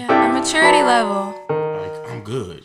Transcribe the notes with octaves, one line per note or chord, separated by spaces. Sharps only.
G2 C3 E4 A4 D5 G5
F#3 D4 B4 A5
D#3